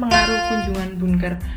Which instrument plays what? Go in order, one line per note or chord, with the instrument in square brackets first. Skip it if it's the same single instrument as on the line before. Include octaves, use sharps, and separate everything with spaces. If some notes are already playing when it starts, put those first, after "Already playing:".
[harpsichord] F4